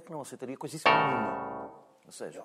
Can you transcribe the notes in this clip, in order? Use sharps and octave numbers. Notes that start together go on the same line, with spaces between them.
C2 A2 C#3 A4 A#4